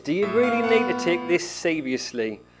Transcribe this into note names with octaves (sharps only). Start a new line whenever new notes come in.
A2 E5
A2
F5
B3
B3 F#5